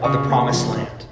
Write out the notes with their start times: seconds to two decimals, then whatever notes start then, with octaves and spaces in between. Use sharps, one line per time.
0.04 C#3 C#6 D#6
0.28 A#3
0.53 F3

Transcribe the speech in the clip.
of the promised land.